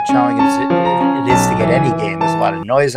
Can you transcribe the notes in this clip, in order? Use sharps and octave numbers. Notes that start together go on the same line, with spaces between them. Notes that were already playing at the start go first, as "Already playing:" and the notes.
Already playing: G#5
C#4
C#4 A5
F3
A#5
C#4
B1 A5
E3
G#5
E3
E3 A5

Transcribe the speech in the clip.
challenging it is it, it is to get any game. There's a lot of noise